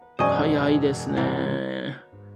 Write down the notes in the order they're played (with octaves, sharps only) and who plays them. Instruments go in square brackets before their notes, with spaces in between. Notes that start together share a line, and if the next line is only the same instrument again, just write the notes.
[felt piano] E1 F#2 G#5 [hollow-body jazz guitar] C5 D#5 [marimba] D5 C#6 D#6
[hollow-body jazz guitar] G#2 C3 E3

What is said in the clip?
早いですね。